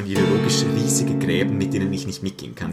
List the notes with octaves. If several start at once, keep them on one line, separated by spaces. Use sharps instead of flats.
C#3 F#3 A3 A#3 C4 A4